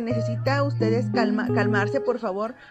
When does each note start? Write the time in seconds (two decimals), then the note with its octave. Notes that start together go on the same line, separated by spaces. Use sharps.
0.10 A#2 D#5
0.46 A#2
0.80 G#3 E4
1.14 B3 G4
1.49 A#2 G#4